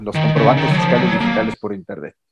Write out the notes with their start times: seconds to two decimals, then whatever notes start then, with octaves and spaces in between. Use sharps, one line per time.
0.15 D#3
0.36 C#3
0.57 D#3
0.70 F#3
0.78 F3
0.95 F3
1.00 F#3
1.21 A#3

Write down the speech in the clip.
Los comprobantes fiscales digitales por Internet.